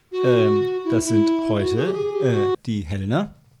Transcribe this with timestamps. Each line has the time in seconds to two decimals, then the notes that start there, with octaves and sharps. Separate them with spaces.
0.12 F#4
0.84 E4
1.03 E4
1.58 F#4
1.76 G#4
1.85 G4
1.93 G#4
2.13 G4
2.30 F#4